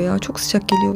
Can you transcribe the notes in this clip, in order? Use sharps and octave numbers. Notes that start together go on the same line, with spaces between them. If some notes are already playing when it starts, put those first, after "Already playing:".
Already playing: D#2 D3
A#5